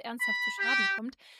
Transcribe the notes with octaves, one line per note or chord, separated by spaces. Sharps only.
B5
G4